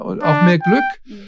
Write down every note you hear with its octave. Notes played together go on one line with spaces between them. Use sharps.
D4
G5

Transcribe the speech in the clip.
Und auch mehr Glück, mhm.